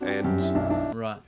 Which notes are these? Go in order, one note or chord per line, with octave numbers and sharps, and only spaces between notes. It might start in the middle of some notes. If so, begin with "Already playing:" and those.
Already playing: C4 D4 F#4
G4
F#2 G4
E4
B1 D4
E4
D4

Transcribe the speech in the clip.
And right.